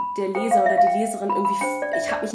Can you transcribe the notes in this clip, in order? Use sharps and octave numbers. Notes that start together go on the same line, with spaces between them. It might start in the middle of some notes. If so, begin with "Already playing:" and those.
Already playing: B5
F4 A4 C5 G5
F5
E5
F5
G5
B5
B5
D4 G4 C5 G5
D5
E5
D5